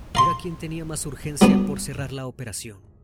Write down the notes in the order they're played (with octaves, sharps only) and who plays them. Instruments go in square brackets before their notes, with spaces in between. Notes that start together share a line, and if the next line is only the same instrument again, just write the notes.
[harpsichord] F5 A#5 C6
F#3 G3 B3 D4